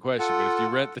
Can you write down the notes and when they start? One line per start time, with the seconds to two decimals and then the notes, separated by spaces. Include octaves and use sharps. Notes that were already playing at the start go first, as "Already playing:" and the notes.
0.19 F4 A4 F#5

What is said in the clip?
question. But if you rent the